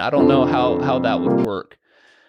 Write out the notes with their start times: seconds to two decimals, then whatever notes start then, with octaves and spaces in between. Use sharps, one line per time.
0.16 F2 D3 F3 C4
1.26 C3 G3 A#3 F4